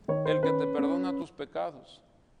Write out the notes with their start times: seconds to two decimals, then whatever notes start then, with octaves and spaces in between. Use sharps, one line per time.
0.08 D#3 C#5
0.25 C5
0.43 C#4 B4
0.78 C#4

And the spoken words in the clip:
el que te perdona tus pecados.